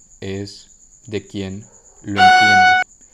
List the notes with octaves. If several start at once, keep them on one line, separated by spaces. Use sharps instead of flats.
F#5